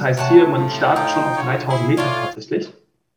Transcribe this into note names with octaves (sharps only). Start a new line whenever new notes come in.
C3 A3 F#4 C#5 F#5 A5
A2 F3
D#4 F4 G5
D3 F#3 C#5
E4 G#4
A2 F4 A4 C#5 D5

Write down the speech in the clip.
heißt hier, man startet schon auf 3000 Meter tatsächlich